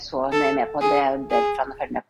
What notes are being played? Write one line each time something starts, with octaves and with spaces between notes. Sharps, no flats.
A4
G#4
G#4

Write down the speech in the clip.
så nøye med på. Det er bedre for han å følge med